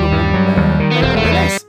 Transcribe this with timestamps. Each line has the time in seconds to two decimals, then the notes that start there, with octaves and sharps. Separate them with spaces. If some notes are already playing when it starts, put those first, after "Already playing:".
Already playing: D#2 G3
0.12 G2
0.34 F#3
0.57 D#2
0.80 D#3
0.91 B3
1.02 E1 C4
1.17 A3
1.24 E2
1.32 G3